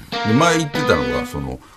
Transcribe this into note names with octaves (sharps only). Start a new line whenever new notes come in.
A#3
B3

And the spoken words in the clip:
で、前言ってたのが、その、